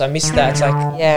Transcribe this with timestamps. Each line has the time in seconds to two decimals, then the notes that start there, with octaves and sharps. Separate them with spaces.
0.23 D#3
0.33 B3
0.44 D3
0.54 D3